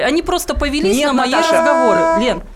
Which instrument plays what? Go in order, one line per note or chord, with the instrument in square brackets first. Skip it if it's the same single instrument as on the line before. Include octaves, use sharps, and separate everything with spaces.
[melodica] E4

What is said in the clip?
Они просто повелись Нет, на мои Наташа, разговоры. Лен.